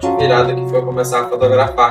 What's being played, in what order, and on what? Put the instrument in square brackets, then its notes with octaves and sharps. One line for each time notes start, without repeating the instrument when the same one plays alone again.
[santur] F3 F#3 [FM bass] C#4
[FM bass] C3
A2